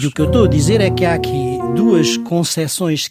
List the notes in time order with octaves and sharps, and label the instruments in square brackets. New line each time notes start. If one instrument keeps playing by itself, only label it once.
[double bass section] E2 A#2 [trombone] F#3 [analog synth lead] C5
[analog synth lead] A2 [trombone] F#4
[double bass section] A#3 [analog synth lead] F4